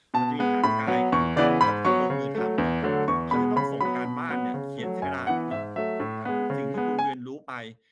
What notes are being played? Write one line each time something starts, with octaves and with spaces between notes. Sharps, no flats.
B2 A5
G#3 B3
A2 B5
F#3 B3
E2 C#6
C#3 E3 B3 D5
G#2 B5
F#3 B3 C#6
C#3
F#3 A3
E2
D3 F#3 A3
E2 C#6
B2 G#3 B3 B5
C#3 B5
F#3 B3 B5
B2
F#3 B3
C#3
A3
F#3
F#2 G#5
E3 B3 F#5
G#2 E5
F#3 A3 E5
A2
G#3 B3
C#3
G#3 B3
G#5